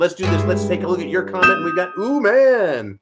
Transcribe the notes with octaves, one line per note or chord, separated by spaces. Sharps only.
G2 G#3 E4
D#6 G6 E7